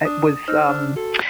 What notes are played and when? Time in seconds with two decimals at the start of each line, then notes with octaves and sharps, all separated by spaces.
0.05 D4 D#6
0.48 D#4 C5 E6 F6
0.68 D4
0.96 F#4 A4